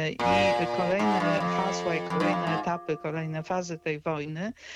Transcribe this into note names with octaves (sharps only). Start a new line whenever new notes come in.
A#2
G#2
G2
F2
F2
G2
F2
G#2